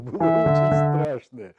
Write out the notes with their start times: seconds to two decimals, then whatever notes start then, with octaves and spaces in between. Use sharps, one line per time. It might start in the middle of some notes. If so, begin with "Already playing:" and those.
0.20 E3 E5
0.46 D3
0.71 D3